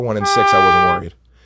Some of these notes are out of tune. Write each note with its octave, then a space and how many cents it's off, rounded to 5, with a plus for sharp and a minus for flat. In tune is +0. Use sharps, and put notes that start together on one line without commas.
G4 +20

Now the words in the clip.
one and six, I wasn't worried.